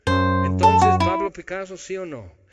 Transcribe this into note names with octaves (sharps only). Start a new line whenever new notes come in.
F#2 C5
A4
F#4
E4